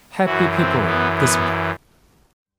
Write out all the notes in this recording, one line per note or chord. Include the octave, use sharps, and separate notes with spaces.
F#2 E3 F#4
C4
B3
B3